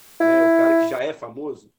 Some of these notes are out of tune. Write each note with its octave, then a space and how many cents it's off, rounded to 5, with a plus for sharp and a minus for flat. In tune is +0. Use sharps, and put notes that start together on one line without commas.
E4 +5